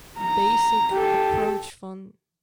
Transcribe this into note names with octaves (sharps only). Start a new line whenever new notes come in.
A#5
G4 A4